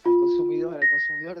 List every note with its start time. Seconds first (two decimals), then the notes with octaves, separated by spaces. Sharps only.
0.06 F4
0.82 A#6